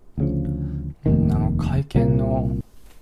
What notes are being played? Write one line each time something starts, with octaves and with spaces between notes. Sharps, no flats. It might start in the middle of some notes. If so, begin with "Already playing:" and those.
D2 C#3 F3
F1 D#2 D#3
C2 A#2 F3 A#3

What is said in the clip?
うん、あの会見の、